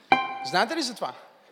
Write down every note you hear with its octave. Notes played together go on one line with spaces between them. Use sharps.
G5 C6